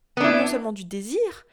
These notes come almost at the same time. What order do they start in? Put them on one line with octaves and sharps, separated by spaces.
B3 D4 E4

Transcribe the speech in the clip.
non seulement du désir,